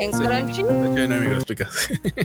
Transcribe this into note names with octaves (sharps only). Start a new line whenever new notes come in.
A#2 A#3
C3 C4
C3 C4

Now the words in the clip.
en Crunchy De hecho, no me lo explicas.